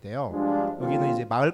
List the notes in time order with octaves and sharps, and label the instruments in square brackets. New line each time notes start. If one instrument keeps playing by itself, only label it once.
[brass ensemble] G2 F3 G#3 D4 F4
D#2 D3 F3 C4 F4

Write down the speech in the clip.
돼요. 여기는 이제 마을